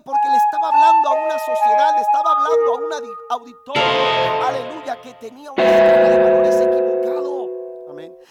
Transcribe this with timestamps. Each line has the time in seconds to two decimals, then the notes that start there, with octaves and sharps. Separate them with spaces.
0.12 G#5
0.71 A5
1.10 D#5
1.60 G#5
2.24 D#6
2.47 A#4
3.76 B2 E4 A4 C5 D#5 F5 A#5
5.58 F#4 B4 C5 E5